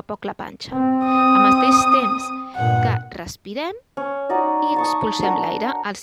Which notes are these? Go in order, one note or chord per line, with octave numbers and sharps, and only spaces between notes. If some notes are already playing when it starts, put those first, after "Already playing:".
C4
D#6
G2 A#2 F#5
C#4
D#4 F#4 D5 D#5
A5 C#6 D#6
D4 F#4 A#4